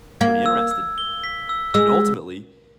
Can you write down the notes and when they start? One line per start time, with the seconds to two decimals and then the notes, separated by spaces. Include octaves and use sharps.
0.21 A#3 G#6
0.46 E6
0.71 E6
0.98 G7
1.24 B6
1.49 E6
1.74 G#3 E6